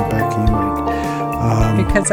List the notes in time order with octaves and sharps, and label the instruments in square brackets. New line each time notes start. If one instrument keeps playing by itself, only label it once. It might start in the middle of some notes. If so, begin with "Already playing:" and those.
Already playing: [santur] A#3 G5
F4
D4
A#3 A#5
A#3
F4
D4